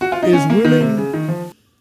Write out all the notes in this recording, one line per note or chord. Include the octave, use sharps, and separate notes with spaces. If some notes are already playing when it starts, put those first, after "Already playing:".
F#4
F4
D#4
C#4
A#3
D#3
C3
C#3
D#3
F3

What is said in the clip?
is willing